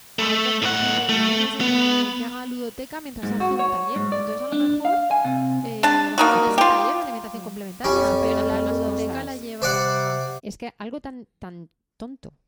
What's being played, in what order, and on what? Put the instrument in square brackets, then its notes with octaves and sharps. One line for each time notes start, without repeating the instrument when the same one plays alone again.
[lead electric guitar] A3
A2 F#5
A3
B3
[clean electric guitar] G#2
F#4
C#5
G#2
D5
D4
F5
G#5
C3
[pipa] D4 A5
A#3 D#4 F#4
F4 G4
[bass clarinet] F2 [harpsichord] G3 C#4
[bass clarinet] C3 [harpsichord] C5 D5 F#5